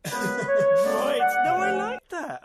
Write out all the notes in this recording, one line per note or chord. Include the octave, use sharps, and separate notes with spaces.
F#2 C#3 G#3 B3 B4
C#5
F#2 C#3 G#3 B3 D5
F#5
D2 C#3 F3 A3 F#5
G#5